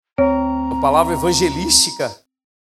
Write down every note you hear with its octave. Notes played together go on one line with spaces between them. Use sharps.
D2 C4 C#5 A#5